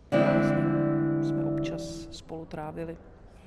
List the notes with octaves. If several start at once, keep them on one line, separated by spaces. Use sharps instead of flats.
D3 E3 G3 G#3 C4